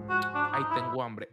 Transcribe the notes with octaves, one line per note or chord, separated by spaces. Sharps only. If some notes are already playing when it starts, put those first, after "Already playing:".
Already playing: G#2 F3 G#3
F#4
D4
D#4
E4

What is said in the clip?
ay, tengo hambre.